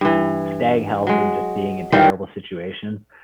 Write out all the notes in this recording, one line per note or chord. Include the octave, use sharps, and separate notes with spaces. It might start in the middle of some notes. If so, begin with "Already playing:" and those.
G2 E3
F#3 G#3
D#3 E3 G3 F4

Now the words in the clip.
It's just staying healthy and just being in terrible situations.